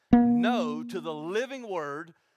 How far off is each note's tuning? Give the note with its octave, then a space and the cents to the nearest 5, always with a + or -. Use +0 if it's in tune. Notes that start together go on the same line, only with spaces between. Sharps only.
A#3 +40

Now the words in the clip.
no to the living word